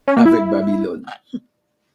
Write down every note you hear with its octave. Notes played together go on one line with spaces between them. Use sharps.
C#4
A#3
E4